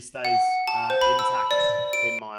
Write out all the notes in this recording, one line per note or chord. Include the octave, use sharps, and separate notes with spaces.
F#5
A5
C5
B5
E6
D5
D7